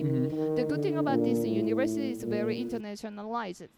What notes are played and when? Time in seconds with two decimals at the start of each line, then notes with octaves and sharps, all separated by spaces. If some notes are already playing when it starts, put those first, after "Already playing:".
Already playing: D#3
0.31 D#3
0.69 D3
1.07 A#2
1.45 A2
2.20 A#2